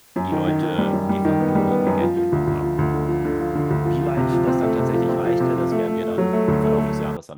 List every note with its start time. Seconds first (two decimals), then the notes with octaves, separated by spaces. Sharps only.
0.16 F#2
0.32 D#3
0.47 D#3
0.63 D#3
0.78 G3
0.93 F#2
1.09 G3
1.25 D#3
1.40 B3
1.55 G3
1.71 B3
1.86 F#2
2.01 F3
2.17 F3
2.32 D2
2.47 D2
2.63 F3
2.78 D2
2.94 D3
3.08 F3
3.25 D3
3.40 F3
3.55 D3
3.70 D2
3.86 F3
4.01 F3
4.17 C3
4.32 F3
4.47 C4
4.63 A3
4.79 C3
4.94 F3
5.09 C4
5.25 F3
5.40 C3
5.56 F3
5.72 A3
5.87 A3
6.02 A3
6.18 F#3
6.33 A3
6.48 D2
6.63 A3
6.78 A3